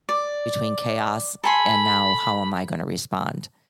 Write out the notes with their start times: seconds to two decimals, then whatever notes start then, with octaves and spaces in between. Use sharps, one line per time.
0.09 D5
1.44 A4 G#5 B5 C6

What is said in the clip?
between chaos and now how am I going to respond?